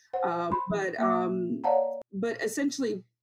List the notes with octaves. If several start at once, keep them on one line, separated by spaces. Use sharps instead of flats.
C5 F#5
B5 C6
A#3 E5 D6
C#5 D5 F5 F#5 A5 A#5